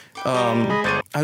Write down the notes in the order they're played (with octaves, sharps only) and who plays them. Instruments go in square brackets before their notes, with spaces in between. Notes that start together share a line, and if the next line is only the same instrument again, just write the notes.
[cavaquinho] B4 G5 D6
[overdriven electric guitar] G3 [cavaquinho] D#5 A#5 B5
[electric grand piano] G#3 [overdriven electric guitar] G#4 [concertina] D#5 B5
[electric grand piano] G1 A6 D#7 [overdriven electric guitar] G#3 [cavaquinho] A4 D5 C#6 [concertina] C5